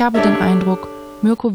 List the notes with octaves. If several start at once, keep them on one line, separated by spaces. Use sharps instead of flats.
D4 G4 A4 C#5 E5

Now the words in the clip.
habe den Eindruck, Mirko